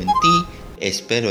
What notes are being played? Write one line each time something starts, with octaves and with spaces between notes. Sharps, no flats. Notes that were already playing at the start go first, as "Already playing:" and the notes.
G#5
C6
D#6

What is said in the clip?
en ti, espero